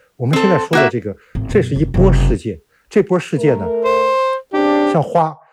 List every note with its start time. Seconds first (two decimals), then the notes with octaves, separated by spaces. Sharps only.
0.33 C4 A4
0.73 A#3 F#4 E5
1.35 G#1 A2
1.49 F#2 B2
1.76 F1
1.94 F#1 C3
3.36 A3 A#4
3.84 C5
4.53 C#3 C4 D4 G4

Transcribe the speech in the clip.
我们现在说的这个，这是一波世界，这波世界呢，像花